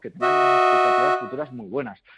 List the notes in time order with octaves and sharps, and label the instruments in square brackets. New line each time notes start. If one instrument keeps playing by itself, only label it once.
[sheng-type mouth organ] F#4 D#5 E5